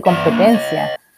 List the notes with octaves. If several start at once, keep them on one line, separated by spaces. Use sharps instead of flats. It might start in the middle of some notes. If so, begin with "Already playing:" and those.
E3 D5 E5
A#3 D4
C#5 D#5